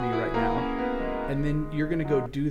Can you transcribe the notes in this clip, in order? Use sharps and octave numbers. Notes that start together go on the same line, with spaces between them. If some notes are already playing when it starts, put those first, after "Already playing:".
Already playing: F#4 G#4 B4
E4
A#3
C#4
B3
G#3
F#3
G#3